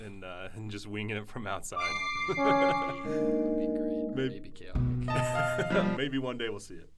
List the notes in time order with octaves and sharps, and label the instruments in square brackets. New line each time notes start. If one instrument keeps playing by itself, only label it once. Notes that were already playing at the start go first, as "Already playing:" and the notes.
[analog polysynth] D6 C7
[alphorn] C#4
[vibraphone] G#3 A#3 D4 D#4 A#4 D#5
[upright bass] B2
[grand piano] D#5 A5
D#5 F5 F6
F3 G3